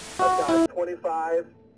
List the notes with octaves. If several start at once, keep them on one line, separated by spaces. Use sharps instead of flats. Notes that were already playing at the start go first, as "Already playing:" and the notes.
F#4
E4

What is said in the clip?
I've got 25,